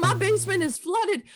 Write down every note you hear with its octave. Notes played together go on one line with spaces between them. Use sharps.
C3
A#2